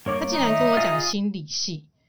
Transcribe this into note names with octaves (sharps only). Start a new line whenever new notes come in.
G2 A#3 C#5 D6
D#3 D#4 A#5
E5
F4 G#4 D#6